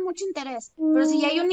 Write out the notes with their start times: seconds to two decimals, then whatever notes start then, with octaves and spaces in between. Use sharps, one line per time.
0.79 D#4